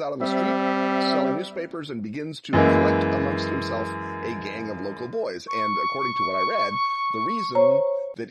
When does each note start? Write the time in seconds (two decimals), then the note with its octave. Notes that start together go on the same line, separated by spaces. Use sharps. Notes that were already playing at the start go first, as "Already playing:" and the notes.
0.21 G3 C4 E5
2.53 F#2 E3 G#3 A#3
5.48 C#6
7.55 C5 C#5 A#5